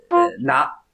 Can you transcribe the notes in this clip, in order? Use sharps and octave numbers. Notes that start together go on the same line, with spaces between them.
F4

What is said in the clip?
拿